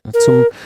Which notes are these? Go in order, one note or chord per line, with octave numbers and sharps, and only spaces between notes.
A#4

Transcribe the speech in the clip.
zum,